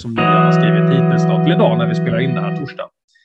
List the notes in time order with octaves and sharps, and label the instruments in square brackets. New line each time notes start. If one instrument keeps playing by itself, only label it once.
[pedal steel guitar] E3 F#3 D#5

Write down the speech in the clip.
som Nian har skrivit hittills då, till idag när vi spelar in det här torsdag.